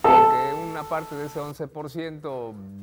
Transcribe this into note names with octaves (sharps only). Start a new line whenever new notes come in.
A4